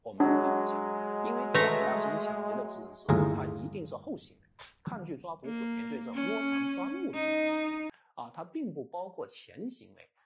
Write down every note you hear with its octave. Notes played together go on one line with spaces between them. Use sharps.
F#3 G#3 D4
A3 B4 A#5
G1 D#2 A2 F4 G#4 A#5
A#3
C#4
D#4